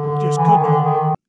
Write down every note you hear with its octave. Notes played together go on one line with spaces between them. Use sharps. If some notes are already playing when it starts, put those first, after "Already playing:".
Already playing: D3
E3
D#3
D3
D#3